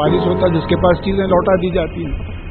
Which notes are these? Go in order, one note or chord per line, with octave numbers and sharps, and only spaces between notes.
F#2 C#3 E3 F#3 A3 F#4
F#2 C#3 E3 A3
F#2 C#3 E3 F3 A3 F4